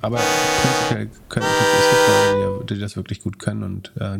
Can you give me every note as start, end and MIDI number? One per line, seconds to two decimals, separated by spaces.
0.15 0.91 51
0.15 0.91 59
0.15 0.91 61
1.41 2.31 51
1.41 2.31 67
1.41 2.31 70
1.41 2.64 71